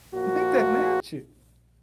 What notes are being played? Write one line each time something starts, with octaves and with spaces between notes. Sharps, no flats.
A#2 F3 A#3 F#4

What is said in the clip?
na internet.